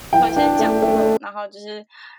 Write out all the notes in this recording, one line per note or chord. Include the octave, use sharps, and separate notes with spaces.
E3 G5
D4
A3
A3